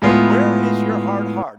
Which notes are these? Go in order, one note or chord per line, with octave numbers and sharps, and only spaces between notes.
A2 G#3 B3 F4